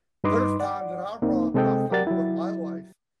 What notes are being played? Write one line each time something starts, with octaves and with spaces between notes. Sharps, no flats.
G2 D#4 B4 D#5 C6 D6
D5 F#5
C2 A#3 C4 D#4
C3 G#3 C4 A4 D#5 G5
F#3 G4 A#4 D5 F#5 A6
F#3 E4